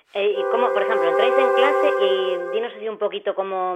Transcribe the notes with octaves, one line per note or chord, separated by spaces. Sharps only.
G4 B4 C5